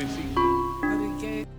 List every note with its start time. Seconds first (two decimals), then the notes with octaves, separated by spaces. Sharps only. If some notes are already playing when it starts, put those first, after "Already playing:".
Already playing: C#4
0.37 F4 B5 C#6
0.83 D4